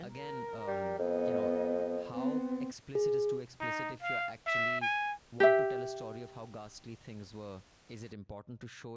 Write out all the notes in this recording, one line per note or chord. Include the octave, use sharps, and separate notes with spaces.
A#4
G3
F2 B3 D#5
B3 C4
G#4
D#4
F5
E5
G#5
G4 E5